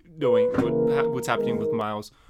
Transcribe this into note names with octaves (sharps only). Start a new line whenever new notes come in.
B4
C#3 E3 A#3 A#4
D#3 G#3 B3 A#4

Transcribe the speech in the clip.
Knowing what what's happening with Miles